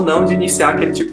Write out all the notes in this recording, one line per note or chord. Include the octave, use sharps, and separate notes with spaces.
F#2 D3 F#3 E5
F#2 D3 F#3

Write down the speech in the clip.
não de iniciar aquele tipo